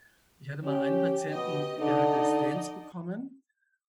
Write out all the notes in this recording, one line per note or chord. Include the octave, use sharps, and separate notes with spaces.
C#4 G4
B2 G4 D#5
D3 D#4 D5 D#5